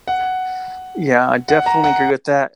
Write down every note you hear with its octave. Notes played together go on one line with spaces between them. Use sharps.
F#5
F#5
A#5
F#5